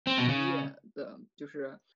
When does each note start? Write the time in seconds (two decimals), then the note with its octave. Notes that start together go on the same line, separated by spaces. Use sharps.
0.07 C4
0.18 B2
0.29 C#3